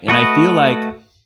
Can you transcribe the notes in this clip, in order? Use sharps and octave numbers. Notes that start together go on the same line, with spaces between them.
A3 F#4 B4 D#5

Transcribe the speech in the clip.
And I feel like